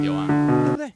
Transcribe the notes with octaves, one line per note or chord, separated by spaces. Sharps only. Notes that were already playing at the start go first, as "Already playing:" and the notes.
Already playing: D3
D3
B2